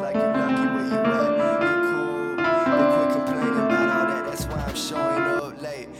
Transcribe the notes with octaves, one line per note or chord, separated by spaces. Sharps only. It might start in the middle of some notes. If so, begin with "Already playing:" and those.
Already playing: G3
A3
C4
C4
C4
A3
A#3
D4
E4
F4
F4
E4
C4
D4
C4
C4
A#3
A3
F4
F4
E4
E4
F4